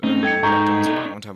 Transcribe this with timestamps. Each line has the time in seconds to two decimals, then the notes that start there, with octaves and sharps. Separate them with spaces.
0.03 A3 C4 C#4 D#4
0.23 A4 G5 G#6 C#7
0.43 G#2 D#4 A#5 C#6 G6
0.85 D4 D#5